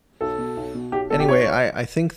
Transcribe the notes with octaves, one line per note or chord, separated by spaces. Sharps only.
B1 A4
B2
B1
B2
B1 G4
B2 A4
G4
B1 C#5
C#5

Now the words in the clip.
Anyway, I, I think